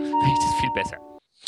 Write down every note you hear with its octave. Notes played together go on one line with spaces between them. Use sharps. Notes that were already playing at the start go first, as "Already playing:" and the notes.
Already playing: D4 F#4
A#5